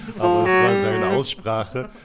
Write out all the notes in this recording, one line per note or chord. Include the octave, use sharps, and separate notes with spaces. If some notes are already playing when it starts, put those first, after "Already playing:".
F3
F#3
G3
F#3
G3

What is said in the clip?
aber das war seine Aussprache.